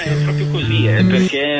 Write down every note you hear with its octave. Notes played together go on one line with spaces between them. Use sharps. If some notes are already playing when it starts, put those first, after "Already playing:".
D3
A2
F#3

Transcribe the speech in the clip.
è proprio così, eh, perché